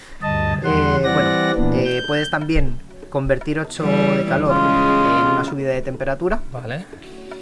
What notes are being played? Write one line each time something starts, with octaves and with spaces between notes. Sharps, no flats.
D2 G2 D#5 A5
E2 G3 F#5 C6
E3 G3 C4 D5 F#5 A#6
A#2 E3 B3 D4
G6
E3 G3
C#3 G#3 F4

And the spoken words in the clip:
Eh, bueno, eh, puedes también convertir 8 de calor en una subida de temperatura, Vale.